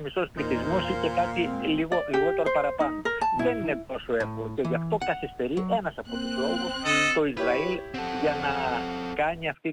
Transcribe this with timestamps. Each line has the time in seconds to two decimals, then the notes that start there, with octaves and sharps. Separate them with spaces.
0.37 E2 A#2 D#4 A#4 C5 G6
0.84 F5
1.45 G#3 C4
1.92 D5
2.14 G4
2.46 C5
2.80 D#4
3.05 A#4
3.21 A5
3.39 E4
4.20 A2
4.65 E3
5.01 F#5
5.57 F#3
6.08 A#3 C4 F#6
6.85 D3 A4 D#5
7.37 E4 G4 B4 C#5
7.94 C4 A4 F#5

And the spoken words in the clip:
μισός πληθυσμός ή και κάτι λίγο, λιγότερο Δεν είναι τόσο εύκολο και γι' αυτό καθυστερεί ένας από τους λόγους το Ισραήλ για να κάνει αυτή